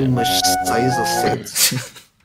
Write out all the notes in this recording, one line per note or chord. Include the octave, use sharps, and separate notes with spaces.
F#2
F#5
F#2
F#2 F#5
F#2
F#5
F#2
F3 G#5
A#2
F#5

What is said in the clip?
umas 6 ou 7.